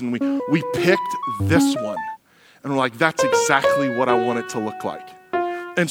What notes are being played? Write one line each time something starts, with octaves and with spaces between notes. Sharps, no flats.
C#4
B4
B4
F4
B5
C#6
G2
C#4
D#5
A5
C5
A#4
C#5
F#4
F4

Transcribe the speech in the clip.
and we, we picked this one. And we're like, that's exactly what I want it to look like. And